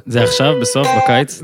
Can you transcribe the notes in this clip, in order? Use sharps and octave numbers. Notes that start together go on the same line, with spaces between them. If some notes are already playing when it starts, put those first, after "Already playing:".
B4
C5 G5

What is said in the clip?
זה עכשיו, בסוף, בקיץ?